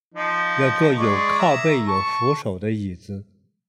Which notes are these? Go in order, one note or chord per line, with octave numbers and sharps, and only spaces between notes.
F3 D#4
G#3 D5 C#6
E5 A#5
A5 C#6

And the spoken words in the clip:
要坐有靠背、有扶手的椅子。